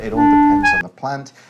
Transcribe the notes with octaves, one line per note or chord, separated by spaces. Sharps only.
D4
G#5